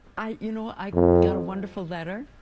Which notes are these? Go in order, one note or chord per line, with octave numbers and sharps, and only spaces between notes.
F2